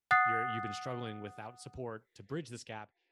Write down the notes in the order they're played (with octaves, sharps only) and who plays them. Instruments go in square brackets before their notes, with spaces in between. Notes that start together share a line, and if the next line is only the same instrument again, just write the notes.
[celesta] F#5 D#6 F#6 A6 C7